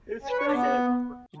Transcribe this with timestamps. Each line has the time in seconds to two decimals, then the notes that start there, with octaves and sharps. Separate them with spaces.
0.23 C#4
0.31 B4
0.38 C#5
0.46 D4
0.54 B3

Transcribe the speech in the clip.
It's Thank you shrinkage. Can